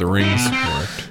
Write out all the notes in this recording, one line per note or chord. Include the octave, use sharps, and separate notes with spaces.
D#4 E4
B2
C4
A#5